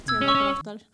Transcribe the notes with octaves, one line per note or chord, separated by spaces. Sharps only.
E6 G#6
C#4
C#6 E6
C#4